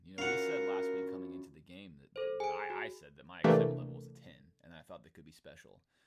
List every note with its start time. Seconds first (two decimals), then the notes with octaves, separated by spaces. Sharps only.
0.18 C#4 F4 F#4 A#4 F5 F#5
2.16 A4 C5
2.40 G#4 G#5 D7
2.70 F#4
3.44 C3 E3 A3 A#3 D4